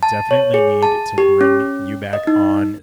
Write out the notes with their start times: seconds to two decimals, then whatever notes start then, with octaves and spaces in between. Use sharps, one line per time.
0.03 A5
0.31 C#5
0.54 G#4
0.83 A5
1.18 G4
1.41 C#4
2.13 D#5
2.27 D#4